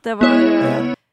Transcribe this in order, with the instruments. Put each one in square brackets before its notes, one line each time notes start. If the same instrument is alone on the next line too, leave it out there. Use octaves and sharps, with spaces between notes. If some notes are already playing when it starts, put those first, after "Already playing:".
[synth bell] B3 E4 C#5